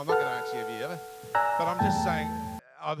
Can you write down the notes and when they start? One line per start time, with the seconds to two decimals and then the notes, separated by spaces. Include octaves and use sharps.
0.09 A4 B4 F#5 F6
1.35 D5 G#5 A#5 E6 F#6
1.79 E2 G2 A3 G5 A5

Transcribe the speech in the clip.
I'm not going to ask you, have you ever? But I'm just saying, I've